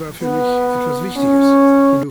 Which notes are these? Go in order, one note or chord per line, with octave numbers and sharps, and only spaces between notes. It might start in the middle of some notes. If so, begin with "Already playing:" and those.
B3
C#4